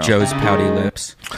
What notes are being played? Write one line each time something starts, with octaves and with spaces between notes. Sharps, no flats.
C3
C#3
D#3 G#3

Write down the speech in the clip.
Joe's pouty lips.